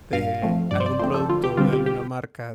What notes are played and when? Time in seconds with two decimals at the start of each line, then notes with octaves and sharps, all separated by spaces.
0.13 G2 F5
0.42 F3 A3 C4
0.71 G2 D5
0.80 C5
0.86 D5
0.99 F3 A3 C4 C5
1.14 A4
1.28 D2 F4
1.44 G4
1.57 D3 G3 C4 F4
1.73 G4
1.86 G4